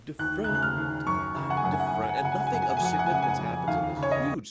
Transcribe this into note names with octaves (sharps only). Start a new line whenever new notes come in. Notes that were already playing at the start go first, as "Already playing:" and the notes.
D#2 F#6
F#6
C#3
F#6
F6
D#2
F#2 C#6
C#3
F#5
G#5
F#2 F#5
G#5
F#5
G#5
F#2 F#5
G#5
F#5
G#5
C#3 F#5
G#5
F#5
G#5
F#2 F#5
G#5
F#5
G#5
F2 F#5
G#5
F#5
G#5
C#3 F#5
G#5
F#5
F2
D#2 F5
C#3
C#5
D#5